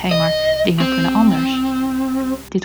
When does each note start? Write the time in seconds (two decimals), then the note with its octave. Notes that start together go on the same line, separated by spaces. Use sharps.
0.11 D#5
0.80 C4